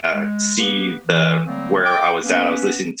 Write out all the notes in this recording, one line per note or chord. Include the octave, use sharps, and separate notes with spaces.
G#3
A#3 B3 G4 B4
E3
D3 F#3 G3 A3 A#3 C4
G5 D6
A#3 B3 C#4 B4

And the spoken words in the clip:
of see the where I was at. I was listening